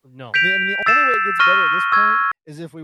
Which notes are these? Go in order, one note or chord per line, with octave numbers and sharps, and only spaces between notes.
G6 B6 D7 F7
E6 A6 C7 E7
C#6 F6 A#6 D#7 G7
C#6 E6 G#6